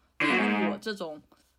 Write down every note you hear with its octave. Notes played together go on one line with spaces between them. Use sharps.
D3
F#3
G#2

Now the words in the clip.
对于我这种